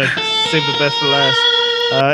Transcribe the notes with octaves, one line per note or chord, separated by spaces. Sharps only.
A4
A#4
A#4